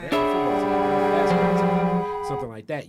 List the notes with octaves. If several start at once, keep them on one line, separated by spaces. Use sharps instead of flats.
D4 G#4 C#5 E5 F#5 G5 B5
G3
F3 F#3 C5